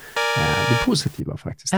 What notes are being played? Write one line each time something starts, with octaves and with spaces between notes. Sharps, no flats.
A#4 D5 G#5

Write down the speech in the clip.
eh, det positiva faktiskt ja.